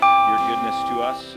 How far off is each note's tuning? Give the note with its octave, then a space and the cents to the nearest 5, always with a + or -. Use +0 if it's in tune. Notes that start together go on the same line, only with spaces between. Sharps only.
G5 +25 D6 +0